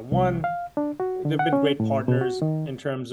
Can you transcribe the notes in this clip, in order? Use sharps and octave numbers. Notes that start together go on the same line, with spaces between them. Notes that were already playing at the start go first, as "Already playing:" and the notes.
C2
F5
D4
F#4
D3
F#5
C#4
A2
B2
F#4
D#3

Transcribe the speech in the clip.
one, they've been great partners in terms